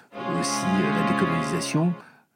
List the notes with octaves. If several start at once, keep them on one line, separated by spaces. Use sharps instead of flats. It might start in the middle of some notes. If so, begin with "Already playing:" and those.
C3 G#3 C#4 F4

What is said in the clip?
aussi la décolonisation